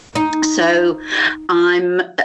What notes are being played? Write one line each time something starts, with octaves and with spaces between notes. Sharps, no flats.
D#4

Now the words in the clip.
So I'm